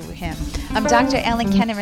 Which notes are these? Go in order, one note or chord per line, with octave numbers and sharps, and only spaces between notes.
D4
D4
D4
D4
C4
D4
C4
C4
G#3
G3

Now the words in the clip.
him. I'm Dr. Ellen Kenner.